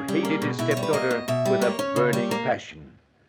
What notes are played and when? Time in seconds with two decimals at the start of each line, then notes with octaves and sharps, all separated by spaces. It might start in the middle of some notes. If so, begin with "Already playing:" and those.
Already playing: C#3 G#4
0.08 G3
0.25 A#3
0.42 B2
0.59 B2 E4
0.71 C#5
0.77 G3
0.83 B4
0.93 A#3 D#5
1.11 B2
1.28 B2 E5
1.45 G3
1.62 A#3 C#5
1.79 C#4
1.96 C#3
2.13 G3
2.31 A#3